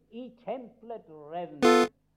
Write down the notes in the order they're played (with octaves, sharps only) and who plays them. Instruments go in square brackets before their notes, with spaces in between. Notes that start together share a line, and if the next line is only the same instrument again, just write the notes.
[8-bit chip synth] B3 F4 [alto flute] A4